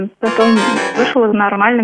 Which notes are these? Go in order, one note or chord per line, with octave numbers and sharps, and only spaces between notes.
A#2 E3 F4
C4 C#5
F3 A#3
F#2 E3 F3 G3
D2